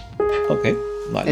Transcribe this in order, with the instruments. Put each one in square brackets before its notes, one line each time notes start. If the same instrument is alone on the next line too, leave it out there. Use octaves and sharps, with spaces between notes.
[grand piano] G#4